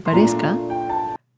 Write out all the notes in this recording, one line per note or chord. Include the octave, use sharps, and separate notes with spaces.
C6
A#2 A3 D4 F4 A#5
G5
A5